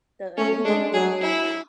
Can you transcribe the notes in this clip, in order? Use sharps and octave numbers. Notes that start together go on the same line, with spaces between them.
A3 C#4
G#3 D4
F#3 G#4
E4